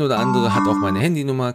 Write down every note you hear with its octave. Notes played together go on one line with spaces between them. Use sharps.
G3 A5 C#6
C#6
D4 B5 D6